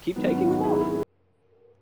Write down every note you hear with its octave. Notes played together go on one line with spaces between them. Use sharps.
G#2 D#3 F#3 B3
C#4
B3
D#4 F#4
E4 G#4
E4 G#4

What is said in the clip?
Keep taking them off.